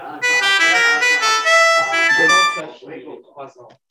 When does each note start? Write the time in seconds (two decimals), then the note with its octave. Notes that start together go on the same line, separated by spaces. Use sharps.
0.23 B4
0.42 G4
0.59 E4
0.74 A#4
1.01 B4
1.21 A4
1.45 E5
1.92 E4
2.09 A5
2.28 D6